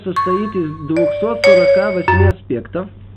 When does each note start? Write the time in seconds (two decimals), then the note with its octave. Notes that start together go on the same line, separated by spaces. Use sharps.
0.16 C#6
0.97 D5
1.44 C#5
2.08 F#2